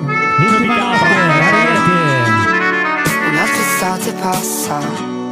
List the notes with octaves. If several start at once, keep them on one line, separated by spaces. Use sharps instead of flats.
A4
G#4
A#4
F4
E4
D#4
C#4
D#4
E4
E4
F4
F#4
F4
D#4
D4
C#4
D4
D4
C#4
C#4